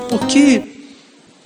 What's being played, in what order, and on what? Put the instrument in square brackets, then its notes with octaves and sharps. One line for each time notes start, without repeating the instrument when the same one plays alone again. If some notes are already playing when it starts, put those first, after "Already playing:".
Already playing: [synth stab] B2 B3
[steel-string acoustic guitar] C#4
[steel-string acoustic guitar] C4 [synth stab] D#4